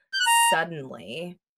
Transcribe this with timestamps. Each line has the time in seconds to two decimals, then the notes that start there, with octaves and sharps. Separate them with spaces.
0.13 G6
0.20 F#6
0.27 A#5